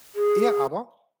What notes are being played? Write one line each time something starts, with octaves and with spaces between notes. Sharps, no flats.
G#4